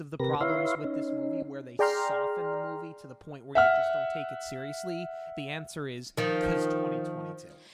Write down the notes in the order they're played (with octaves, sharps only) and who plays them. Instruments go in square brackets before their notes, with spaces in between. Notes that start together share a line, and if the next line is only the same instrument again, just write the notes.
[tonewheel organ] C3 G4 A#4 B4 A#6
E4 B4 C#5 E5 F5 C6
C#4 D#4
[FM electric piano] G#4 D5 G5 A#5 C6 F6
[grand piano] E5 F#5 F6
[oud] D#3 F3